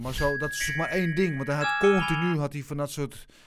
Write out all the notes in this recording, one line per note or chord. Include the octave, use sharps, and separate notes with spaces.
G#6
G#6 A#6 B6 C#7 D7 F#7
G#5 D6 E6 F6 G#6 E7
D6 E6 F6 C#7 D#7 G7
G#5 B5 F7 G7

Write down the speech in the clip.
Maar zo, dat is natuurlijk maar één ding. Want hij had continu had hij van dat soort...